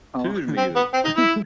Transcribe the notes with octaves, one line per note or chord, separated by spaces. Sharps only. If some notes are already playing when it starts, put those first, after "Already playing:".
C4
B3
C4
D#4
E4